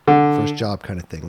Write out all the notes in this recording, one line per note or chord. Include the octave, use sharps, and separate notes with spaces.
D3